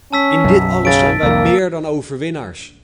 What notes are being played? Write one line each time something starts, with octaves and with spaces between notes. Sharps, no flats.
C#4 A5 E6 B6
B1 F#2
C#3 A6 D7
C2 F2 A#3 E6